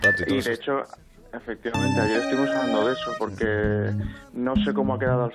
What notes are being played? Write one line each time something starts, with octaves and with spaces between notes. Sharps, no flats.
A6
G2 C3 D4 A5
C#4 D#5 G5
G2
G#2
D4
G#3
G#2
C3